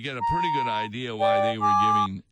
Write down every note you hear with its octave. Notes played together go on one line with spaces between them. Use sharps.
A#5
D5 G5
G#5 D6